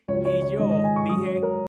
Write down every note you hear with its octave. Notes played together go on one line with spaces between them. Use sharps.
C#2 C#3 F#3 C#5
C#5
C#5
G#2 D#3 G#3 D#5
D#5
G#5
C#6
F#2 F#3 D#6
C#5
A#4